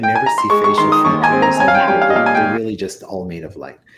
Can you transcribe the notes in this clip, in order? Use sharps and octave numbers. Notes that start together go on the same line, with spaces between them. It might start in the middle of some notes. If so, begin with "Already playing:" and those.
G5
G#5
A#5
C6
G#3 C#6
C#6
D#3 C6
D#6
D#2 C#6
G#5
C4
A#5
C#4 G#5
F5
G5
G3 G5
F5
D#5
A#2 F5
G#5
G5